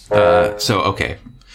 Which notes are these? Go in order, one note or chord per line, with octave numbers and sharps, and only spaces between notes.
G#2